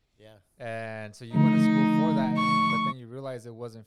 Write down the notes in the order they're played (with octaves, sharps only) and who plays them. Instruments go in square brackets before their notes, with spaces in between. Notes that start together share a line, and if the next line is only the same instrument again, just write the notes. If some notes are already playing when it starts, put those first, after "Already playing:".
[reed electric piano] D3 F3 A3 [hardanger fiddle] D#4
[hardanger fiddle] C#6